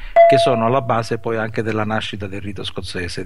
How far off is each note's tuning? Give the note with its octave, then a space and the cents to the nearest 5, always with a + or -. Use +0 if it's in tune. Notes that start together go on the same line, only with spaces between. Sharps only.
E5 +40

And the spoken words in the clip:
che sono alla base poi anche della nascita del rito scozzese.